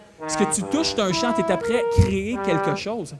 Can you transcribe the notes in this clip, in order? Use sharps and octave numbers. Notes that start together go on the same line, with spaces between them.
D#3
G2
E4
A#4
G3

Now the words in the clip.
Ce que tu touches d'un champ, tu es après créer quelque chose.